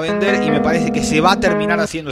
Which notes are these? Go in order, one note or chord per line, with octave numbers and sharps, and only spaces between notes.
G#3
B3
A#3
G#3